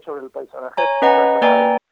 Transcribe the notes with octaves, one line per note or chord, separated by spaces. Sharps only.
C#5 G#5 A#5
C#4 B4 D#5 F#5 A#5
A#3 B4 D5 G5 G#5 A#5